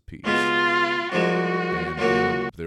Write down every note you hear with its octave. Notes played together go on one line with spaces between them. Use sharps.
C#2 B2 G#3 B3 F4
C2 C3 F3 G#3 F#4
C#2 C#3 F#3 A#3 F#4